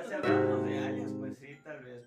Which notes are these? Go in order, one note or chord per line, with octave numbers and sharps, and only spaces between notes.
G#2 C3 F#4 E5